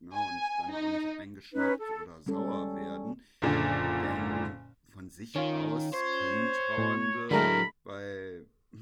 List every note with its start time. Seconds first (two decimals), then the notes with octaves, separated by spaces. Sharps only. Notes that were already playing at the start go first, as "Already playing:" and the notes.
0.13 G#5
0.71 D#4
1.53 C#4 D#4 B4
1.78 A4
2.26 G3 G#3 C#4 A4
3.42 F#1 A#2 D3
5.36 D#3 C#4 F4
5.94 C5 C#5
6.78 A2
7.31 A2 D3 F#3 G#3 A3 A#4 B5